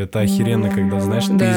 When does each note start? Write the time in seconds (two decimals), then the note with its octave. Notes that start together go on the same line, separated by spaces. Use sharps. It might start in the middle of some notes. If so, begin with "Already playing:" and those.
0.20 G3
0.50 G3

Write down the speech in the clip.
Это охеренно, когда, знаешь, ты Да.